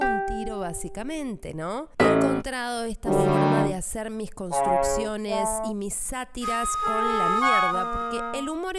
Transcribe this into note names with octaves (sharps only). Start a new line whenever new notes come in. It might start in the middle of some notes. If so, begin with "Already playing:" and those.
G4
A1 C#4 D#5 E5 D#6
D3 D#3 F#3 G3
C#3
A3
D#6
G#4 A4
F#5 G#5 C#6
A#3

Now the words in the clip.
un tiro básicamente, ¿no? He encontrado esta forma de hacer mis construcciones y mis sátiras con la mierda, porque el humor